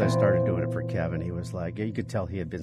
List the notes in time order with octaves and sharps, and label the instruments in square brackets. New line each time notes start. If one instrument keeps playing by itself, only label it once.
[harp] A#2 E3 B3 C4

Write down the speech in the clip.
I started doing it for Kevin, he was like, you could tell he had been